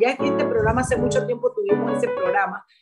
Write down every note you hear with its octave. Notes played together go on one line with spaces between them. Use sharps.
A2 F#3 A3 C#4 E4 C#5
D3 G#3 D4
C#3 G#3 B3 D4 D5
C#5
B4
C#5
B4